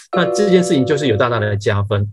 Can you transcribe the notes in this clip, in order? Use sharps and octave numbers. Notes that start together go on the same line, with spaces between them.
F4 F#4 B4 D5 F5 E6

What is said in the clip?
那这件事情就是有大大的加分。